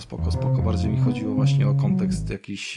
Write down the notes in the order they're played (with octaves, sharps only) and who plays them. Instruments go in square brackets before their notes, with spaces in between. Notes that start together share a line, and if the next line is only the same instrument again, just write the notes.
[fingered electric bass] E2
C3
F2
C3
B3
C4
C#3
F#3
G#1